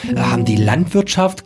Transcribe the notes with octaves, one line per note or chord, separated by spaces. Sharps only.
B2 F#3 A#3 B3